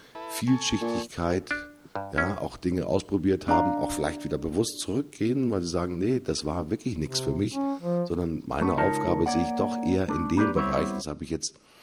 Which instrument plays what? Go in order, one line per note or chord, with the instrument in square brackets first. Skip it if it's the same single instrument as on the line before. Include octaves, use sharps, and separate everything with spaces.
[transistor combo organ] E4 A4 B4
A4 G#5 C#6
[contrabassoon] A#2
[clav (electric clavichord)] D4
G2
C#4
[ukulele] D4 F5 A#5
[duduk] C3
C#4
F3
[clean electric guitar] A3 B3
C#2 D#4 F4 A#4 C#5 A5
A#3 C#5 D5 F#5
A3 D4
A#3 D4 G4 B4 D5
G3 B3 C4 E4 C#5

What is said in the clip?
Vielschichtigkeit, ja, auch Dinge ausprobiert haben, auch vielleicht wieder bewusst zurückgehen, weil sie sagen, nee, das war wirklich nichts für mich, sondern meine Aufgabe sehe ich doch eher in dem Bereich, das habe ich jetzt